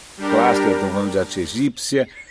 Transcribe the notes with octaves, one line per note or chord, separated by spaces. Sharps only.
G3 D4 G4 A#4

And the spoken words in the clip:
clássica, estão falando de arte egípcia.